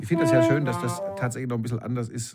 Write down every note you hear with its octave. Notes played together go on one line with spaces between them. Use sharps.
E4
F3
G3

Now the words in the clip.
Ich finde das ja schön, dass das tatsächlich noch ein bisschen anders ist.